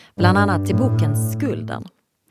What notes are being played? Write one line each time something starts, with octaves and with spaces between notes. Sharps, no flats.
G2
A2